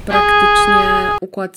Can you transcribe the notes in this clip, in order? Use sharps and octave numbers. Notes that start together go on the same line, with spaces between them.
G#4